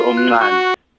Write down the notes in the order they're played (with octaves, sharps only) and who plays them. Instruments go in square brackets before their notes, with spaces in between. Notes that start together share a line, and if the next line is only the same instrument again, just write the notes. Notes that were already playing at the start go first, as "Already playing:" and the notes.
Already playing: [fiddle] F4
[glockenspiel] F#6
[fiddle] F#4 [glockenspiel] C#6